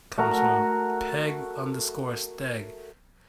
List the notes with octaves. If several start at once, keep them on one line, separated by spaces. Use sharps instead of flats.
A3 F#4 A#4 A#5